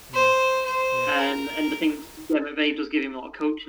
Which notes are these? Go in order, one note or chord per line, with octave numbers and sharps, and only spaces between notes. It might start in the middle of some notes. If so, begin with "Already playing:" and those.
C5
C5
A#4